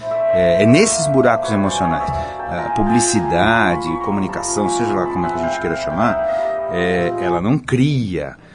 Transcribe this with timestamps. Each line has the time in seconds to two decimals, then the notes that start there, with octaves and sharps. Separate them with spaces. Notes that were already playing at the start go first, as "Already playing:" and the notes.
Already playing: D4 E4 C5
0.10 A3 D5 E5
0.29 D4 C5 D5
0.49 D4
0.68 A3
0.86 A#3
1.06 D4
1.24 A#3
1.43 F#3 B4 C#5
1.62 C#4 C5 D5
1.81 F#3 C#5 D#5
2.00 A#3 D5 E5
2.20 D4
2.39 A#3 G5 A5
2.58 F4 G#5 A#5
2.77 G#3
2.86 G5 A5
2.96 G#3
3.15 A#3 G#5 A#5
3.33 A#3 A5 B5
3.52 C#4 A#5 C6
3.72 A#3 B5 C#6
3.86 B5 C#6
3.91 A#3
4.00 A#5 C6
4.10 G3
4.29 F3 A5 B5
4.47 C#4
4.57 B5 C#6
4.68 A#3
4.85 C4
5.05 G#3 A5 B5
5.24 C4 E5 F#5
5.43 E4 F5 G5
5.62 E4
5.81 A#3
5.91 G5
6.00 D#4 E5 F#5
6.19 A#3
6.28 D#5 F5
6.38 G3
6.58 G3
6.76 F4
6.95 C4
7.14 G#3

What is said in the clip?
É, é nesses buracos emocionais. Uh, publicidade, comunicação, seja lá como é que a gente queira chamar, é, ela não cria